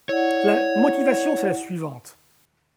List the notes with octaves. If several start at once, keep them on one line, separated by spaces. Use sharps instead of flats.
E4 C#5 D5 F#5